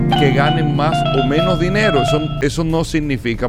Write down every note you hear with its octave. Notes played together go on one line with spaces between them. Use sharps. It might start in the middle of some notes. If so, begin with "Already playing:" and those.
Already playing: D2 C3 F3 A#3
G5
F#5
F#5
F5
E5
F5
E5
E5
F5
E5